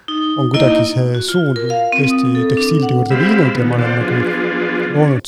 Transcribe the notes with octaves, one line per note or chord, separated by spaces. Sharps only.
D#4
A#3 D#4 E4 D#5
F#4
F4
A#4
F5
C4
D#6
A4
D4
F#5
G#3 C4 G4 F5 B5 E6
B2 D#3 B3
A4 C5 D5 F5 F#5
F3 B3 D4 F4 G#4
C#4 D4